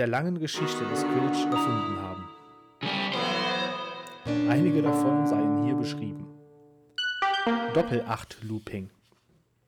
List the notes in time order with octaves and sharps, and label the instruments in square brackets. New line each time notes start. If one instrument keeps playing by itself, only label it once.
[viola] D#3 B3 [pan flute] F#4
[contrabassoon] D3
[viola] E4 [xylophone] A#5 D#6
[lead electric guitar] C#3 G3
[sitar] A2 E3 F#3 [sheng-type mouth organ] B3 [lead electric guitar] C5
[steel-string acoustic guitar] A#2 C#4 D4
[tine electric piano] D3
[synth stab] F#6
G4
G6
A#3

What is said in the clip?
der langen Geschichte des Quidditch erfunden haben. Einige davon seien hier beschrieben. Doppel-Acht-Looping